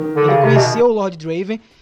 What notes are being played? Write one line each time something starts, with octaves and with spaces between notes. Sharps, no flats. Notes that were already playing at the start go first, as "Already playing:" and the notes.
Already playing: D#3
D3
C#3
C3
B2